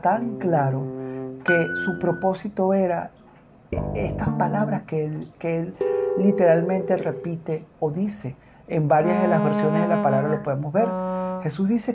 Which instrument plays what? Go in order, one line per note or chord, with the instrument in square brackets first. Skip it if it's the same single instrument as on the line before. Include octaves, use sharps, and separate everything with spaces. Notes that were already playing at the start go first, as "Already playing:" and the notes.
[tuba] C3
[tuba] F2 [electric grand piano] F#6
[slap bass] G1 E2
D3 A3 A#3
[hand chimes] G4 G#4 B4
[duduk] G#3
F#3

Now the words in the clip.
tan claro que su propósito era eh, estas palabras que él, que él literalmente repite o dice. En varias de las versiones de la palabra lo podemos ver. Jesús dice